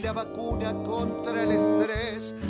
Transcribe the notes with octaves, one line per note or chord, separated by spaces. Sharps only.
G#1 F#2 D#3
A2 G#3 D#4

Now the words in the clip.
la vacuna contra el estrés.